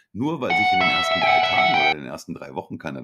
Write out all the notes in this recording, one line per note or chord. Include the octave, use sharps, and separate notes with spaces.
F#5
E5
E5
G5
F#5
E5
F#5
G5